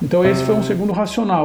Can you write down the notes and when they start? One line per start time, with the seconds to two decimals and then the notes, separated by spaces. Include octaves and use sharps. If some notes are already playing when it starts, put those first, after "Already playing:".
0.25 C3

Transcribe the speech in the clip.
Então, esse foi um segundo racional.